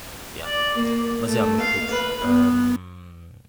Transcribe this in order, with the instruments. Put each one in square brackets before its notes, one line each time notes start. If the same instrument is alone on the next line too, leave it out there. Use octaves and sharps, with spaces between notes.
[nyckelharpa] D5
A#3
A3
F5
B4
B3